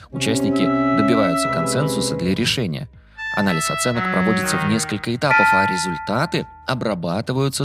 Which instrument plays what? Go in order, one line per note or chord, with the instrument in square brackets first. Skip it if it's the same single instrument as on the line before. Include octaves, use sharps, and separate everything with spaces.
[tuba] C3 [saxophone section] C#4
[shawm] E5
[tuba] C3 [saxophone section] G#3 C#4 B4
[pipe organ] A5
E5
F#3
D#3
[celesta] A5 F6 A6 B6 D7 D#7